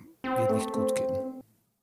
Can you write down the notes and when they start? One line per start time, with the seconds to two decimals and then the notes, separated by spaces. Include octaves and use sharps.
0.24 C4
0.49 A3
0.74 C4